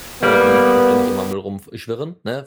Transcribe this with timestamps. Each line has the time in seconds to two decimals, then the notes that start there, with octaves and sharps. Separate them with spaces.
0.23 G3 A#3 B3